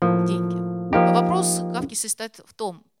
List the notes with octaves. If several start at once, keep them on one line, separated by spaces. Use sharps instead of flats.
A2 F3 A#3
F3 A#3 D#4 G4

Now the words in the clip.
деньги. Вопрос Кавки состоит в том,